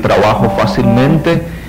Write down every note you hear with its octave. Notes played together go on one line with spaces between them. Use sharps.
G3
G3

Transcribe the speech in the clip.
trabajo fácilmente